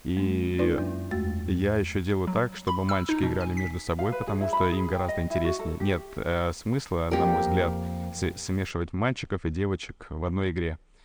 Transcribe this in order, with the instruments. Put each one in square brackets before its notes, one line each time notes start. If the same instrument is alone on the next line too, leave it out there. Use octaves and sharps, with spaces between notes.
[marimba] G#3 A#3 C#4
A#3 C#4 D#4 F4 B4 D5
F#2 F#3 D4
E2 G#3 A3 F#4 A6
[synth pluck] F#3
B5
E6
D#4
B2
G#5
B6
[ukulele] F5
B4
G#4
E4
B5
G#4
G5
D#5
E4
F#4
A4
G4
[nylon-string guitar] F2 A#3 D5 [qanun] G4 A#4